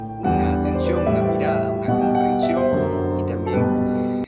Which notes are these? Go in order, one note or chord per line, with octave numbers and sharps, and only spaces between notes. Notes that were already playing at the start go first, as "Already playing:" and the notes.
Already playing: A2 G5
E2 D3 G3 F#5
D5
C5
B4
D5
A2 G3 E5
E5
B2 G3 F#5
G5
F#5
E5
C5
F#2 D3 F#3
A4
B2 G3 B4